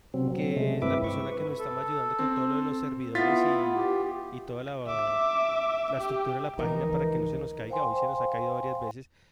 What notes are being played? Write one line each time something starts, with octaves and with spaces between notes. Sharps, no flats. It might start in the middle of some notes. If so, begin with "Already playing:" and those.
C3 F#3 C4
F#3
C3 G#3 A3
G2 C4 E4 B4 E5 D6
C#6
B4
A4
C4
B3 E4 F4 A6 B6
G4
E5 D6
G4
C#2 E3 F3 D#4 A#4
C5 F5 G5 G#5 C6